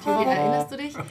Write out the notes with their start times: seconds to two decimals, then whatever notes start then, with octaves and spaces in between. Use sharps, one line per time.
0.06 D4
0.15 A3
0.25 C4
0.34 D3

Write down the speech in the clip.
Julia, erinnerst du dich?